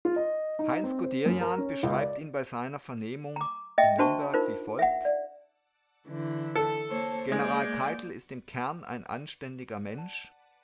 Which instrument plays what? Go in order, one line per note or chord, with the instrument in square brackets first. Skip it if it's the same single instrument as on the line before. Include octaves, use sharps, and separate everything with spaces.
[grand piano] F4
D#5
D#4
C4
C5
F#2
A#4
C#4
C#2
D5
[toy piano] A#5 D6
D#5 E5 G5
D4 F#4 C5 A5 C#6
D#4 F4 A#4 C5
E5 F#5
D5
[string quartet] D3 E3
[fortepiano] A4
[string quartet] A#3 C5 C#5
[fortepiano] G#3 [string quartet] A#3 D5 G6